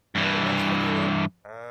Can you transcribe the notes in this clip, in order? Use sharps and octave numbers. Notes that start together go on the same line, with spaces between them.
G2 E3